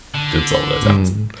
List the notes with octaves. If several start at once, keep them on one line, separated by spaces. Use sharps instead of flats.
D3